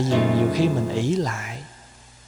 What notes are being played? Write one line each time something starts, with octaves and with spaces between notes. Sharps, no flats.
F#2 C#3 F3 A3 A#3 D#4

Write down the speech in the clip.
vì nhiều khi mình ỷ lại